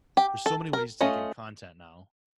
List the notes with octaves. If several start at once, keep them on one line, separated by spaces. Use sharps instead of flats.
G4
A4
A#4
A3 C#4 F4 D#5